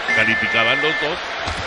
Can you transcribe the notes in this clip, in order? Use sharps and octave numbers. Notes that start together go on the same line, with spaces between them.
A6 C7